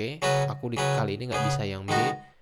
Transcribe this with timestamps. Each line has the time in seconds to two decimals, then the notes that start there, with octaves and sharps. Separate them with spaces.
0.22 C#3 F#3 C#4 F#4 B4
0.77 C#3 F#3 C#4 B4
1.33 C#3 B3 G#4
1.88 D#3 G#3 B3 D#4 F#4